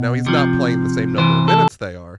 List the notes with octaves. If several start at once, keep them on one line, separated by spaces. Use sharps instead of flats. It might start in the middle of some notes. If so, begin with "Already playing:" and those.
Already playing: B2
C3 F3
C3 E3 C5
A4